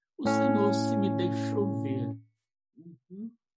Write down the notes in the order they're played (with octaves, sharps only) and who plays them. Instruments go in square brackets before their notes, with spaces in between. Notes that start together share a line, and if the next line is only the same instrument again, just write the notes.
[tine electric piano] A2 C#4